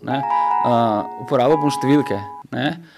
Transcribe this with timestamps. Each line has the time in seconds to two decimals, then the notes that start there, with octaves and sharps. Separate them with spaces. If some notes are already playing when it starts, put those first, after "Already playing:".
Already playing: A#3 F4 G#4
0.11 F5 G#5
0.23 A#5
0.30 G#5 B5
0.51 F#5 A#5
0.71 A#3 F4 G#4
1.49 A#3 C#4 G#4 G#5 B5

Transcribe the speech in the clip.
Uh, uporabil bom številke. Ne?